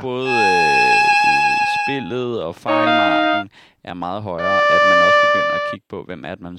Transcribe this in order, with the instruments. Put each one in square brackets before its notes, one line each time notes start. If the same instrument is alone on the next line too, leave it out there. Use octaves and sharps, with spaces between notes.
[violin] G#5 E7
[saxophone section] D#4 [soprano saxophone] C#5
[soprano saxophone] F5
F5
[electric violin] D5